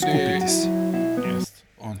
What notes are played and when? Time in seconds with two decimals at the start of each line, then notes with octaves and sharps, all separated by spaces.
0.02 F#3 F#4
0.32 F#3
0.41 F#4
0.48 E4
0.63 F#3
0.93 B2 E4
1.17 B3
1.25 F#3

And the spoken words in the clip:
Skupiti se. Jest, on.